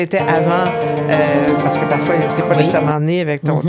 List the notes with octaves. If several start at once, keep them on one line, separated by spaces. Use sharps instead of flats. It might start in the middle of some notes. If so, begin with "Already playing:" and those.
D3 A#3
F3
A3
A3 A#3
D3
D3
D3 C#4
F3 D4
D4
D3 F4
F3 G4
A3 A#4
D3 A4
F3 G4
A3
F4
F3
F3 C#4
A#2
A3